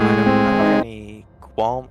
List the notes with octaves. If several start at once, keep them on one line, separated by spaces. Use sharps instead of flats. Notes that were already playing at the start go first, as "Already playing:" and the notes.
Already playing: A2 G#3
C4
D#4